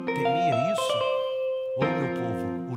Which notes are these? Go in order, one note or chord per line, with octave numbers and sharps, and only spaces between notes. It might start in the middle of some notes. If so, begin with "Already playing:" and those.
Already playing: F3 C4
A#4
F5
E5
C5
D5
C5
F3 C4 F4 A#4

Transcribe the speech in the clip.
temia isso. Oh, meu povo, o